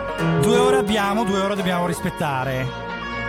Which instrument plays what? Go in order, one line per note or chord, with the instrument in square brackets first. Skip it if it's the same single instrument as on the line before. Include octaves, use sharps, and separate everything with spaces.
[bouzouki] C#3 G#3 D4 G#4 [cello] E3
[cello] F#3
[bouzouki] F#3 C#4 F#4
D3 A3 C#4 G#4